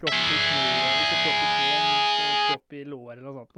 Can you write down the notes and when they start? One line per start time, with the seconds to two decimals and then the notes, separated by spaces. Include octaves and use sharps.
0.08 G#4 E5